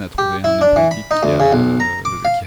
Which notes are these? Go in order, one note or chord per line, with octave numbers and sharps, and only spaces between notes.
G4
E4
D4
E3
B5
D#4
D2
C#3
B1
A#5
D6
F5